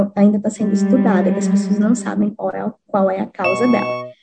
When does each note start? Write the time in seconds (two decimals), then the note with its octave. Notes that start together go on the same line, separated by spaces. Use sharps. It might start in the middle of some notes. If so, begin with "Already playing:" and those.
0.58 G3 G#3
3.44 B2 D#5 C#6 E7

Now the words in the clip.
ainda está sendo estudada, que as pessoas não sabem qual é, qual é a causa dela.